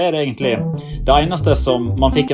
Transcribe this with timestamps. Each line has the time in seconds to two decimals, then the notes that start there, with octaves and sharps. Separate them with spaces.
0.42 G3
0.57 E3
0.73 D3
0.92 E1
1.11 A#1
1.25 D3
1.40 G#2
1.52 C2
1.69 F4
1.86 G2
1.98 C2
2.12 C4